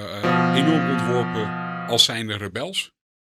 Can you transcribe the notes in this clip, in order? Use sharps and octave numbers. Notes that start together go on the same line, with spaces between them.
B2 F3